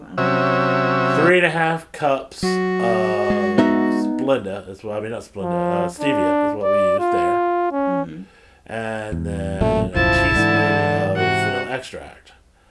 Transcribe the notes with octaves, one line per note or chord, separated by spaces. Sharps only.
C3 F#3 C#4 E5
F#3 F#4
G#3
B3 D#4 E5
F3
D4
D5
F4
C#4
E2
A1 F#2 A#2 A3
D1 B1 F#2 F3 E4 A5
G#2 D3 E3
C3 F#4 F#5